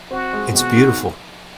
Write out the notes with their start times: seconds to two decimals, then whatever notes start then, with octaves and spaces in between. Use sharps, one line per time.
0.11 C4 F#4
0.33 G#3
0.54 B2 F#4
0.77 D#4